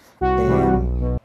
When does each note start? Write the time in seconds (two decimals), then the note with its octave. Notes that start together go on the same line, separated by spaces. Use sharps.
0.21 C2 F#4
0.46 C3 E3 G3
0.73 B1
1.00 B2